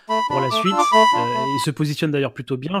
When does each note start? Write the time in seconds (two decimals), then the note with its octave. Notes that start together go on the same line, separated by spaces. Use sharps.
0.09 A3 B5
0.30 D4 F4 B5
0.51 A3 D6
0.65 E6
0.71 D4 F4
0.78 D6
0.92 A3 B5
1.13 D4 F4
1.34 A3